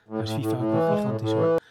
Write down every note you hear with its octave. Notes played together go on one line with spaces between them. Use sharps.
A2
A2
A2
A2
E3
G#3
A2
A2
E3